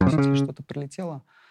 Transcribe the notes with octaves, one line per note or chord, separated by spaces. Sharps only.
F#2
C3
D#3
C#3